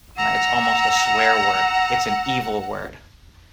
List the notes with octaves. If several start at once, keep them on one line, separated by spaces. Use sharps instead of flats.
F#5 A#5 E6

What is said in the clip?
It's almost a swear word. It's an evil word.